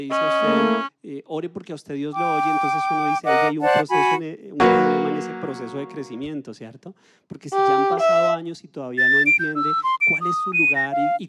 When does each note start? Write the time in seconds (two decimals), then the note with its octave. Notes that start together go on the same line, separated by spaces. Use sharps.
0.11 C#4 D#5
0.42 A3 A#3 E4
2.14 G5 D6
3.24 A#4 D#5 F#5 D6
3.61 C5 D5 F#5 A5
3.88 F#4 G#5 B5
4.60 F#3 A#3 F#4 B4
7.54 G4
8.00 E5
8.98 A6
9.26 D7
9.39 G6
9.55 E6
9.84 C6
10.01 D7
10.21 D#6
10.53 D#7
10.75 A#6
10.91 F5